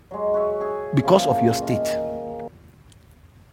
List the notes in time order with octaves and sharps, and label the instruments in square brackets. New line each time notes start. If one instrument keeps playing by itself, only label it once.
[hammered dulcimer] F#3 G#3
F#4 C#5 E5
G#4 E5 G#5
C#3 F3 A#3
D#3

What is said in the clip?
because of your state.